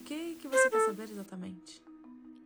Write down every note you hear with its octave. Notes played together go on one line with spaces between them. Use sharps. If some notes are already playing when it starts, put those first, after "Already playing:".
C5
A4